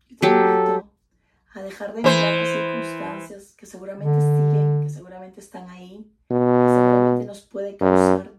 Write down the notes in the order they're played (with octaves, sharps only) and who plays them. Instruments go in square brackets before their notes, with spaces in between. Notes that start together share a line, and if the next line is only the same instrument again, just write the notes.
[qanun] F#3 G4 [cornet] A4
[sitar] E3 C5
[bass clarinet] D3
[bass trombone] B2
F#2